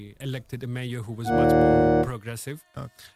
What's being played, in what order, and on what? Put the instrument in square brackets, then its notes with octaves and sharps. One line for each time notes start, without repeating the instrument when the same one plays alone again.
[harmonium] D#2 A#2 A#3 F#5